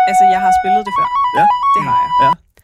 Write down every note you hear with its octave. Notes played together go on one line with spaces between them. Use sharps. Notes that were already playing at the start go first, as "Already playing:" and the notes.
Already playing: F#5
B5
C#6
B5
C#6
B5
G#5
B5
C#6
B5